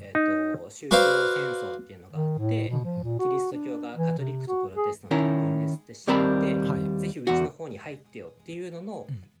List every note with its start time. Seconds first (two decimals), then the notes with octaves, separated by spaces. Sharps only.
0.15 D#4
0.91 F#4 B4 C5 D5 F5
2.13 D#3
2.38 A2
2.68 B2
2.84 F3
3.03 A#2
3.19 F#4
3.52 D4
3.96 E3
4.18 C3
4.48 F#4
4.75 G#4
5.11 D#3 C#4 E4 A#4
6.07 D#2 G3 C4 A#4 A5 B5
7.27 E2 F#4